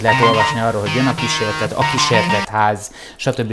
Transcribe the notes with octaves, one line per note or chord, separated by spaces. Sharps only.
C3 A#5
C6
D3
A#5
D#3
D#3
D3 A#5
D3 C6
F3 A#5
G3 A#5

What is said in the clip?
lehet olvasni arról, hogy jön a kísértet, a kísértet ház, stb.